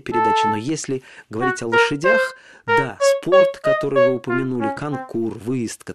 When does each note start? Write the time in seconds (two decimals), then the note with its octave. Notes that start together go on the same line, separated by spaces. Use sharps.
0.13 A4
1.41 F#4
1.73 A#4
2.04 C5
2.68 A#4
3.01 C#5
3.32 C#5
3.65 D#5
3.96 C#5
4.29 F4
4.60 C#4
4.92 C4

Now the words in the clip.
передаче, но если говорить о лошадях, да, спорт, который вы упомянули, конкур, выездка,